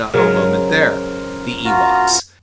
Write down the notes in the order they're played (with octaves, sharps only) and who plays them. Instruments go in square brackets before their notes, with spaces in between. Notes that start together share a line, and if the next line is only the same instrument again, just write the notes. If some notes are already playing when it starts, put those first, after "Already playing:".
[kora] C#3 F#3 G#3 [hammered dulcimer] A#4 C5
[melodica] F4 F#4 A#5